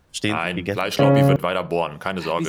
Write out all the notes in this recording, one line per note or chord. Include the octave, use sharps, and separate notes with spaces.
C#3 C#4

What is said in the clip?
Stehen Nein, gegessen. Fleischlobby wird weiter bohren, keine Wie Sorge.